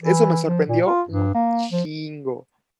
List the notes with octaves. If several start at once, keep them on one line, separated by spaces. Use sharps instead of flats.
E3
F3
A#2
F4
G2
A#3
F3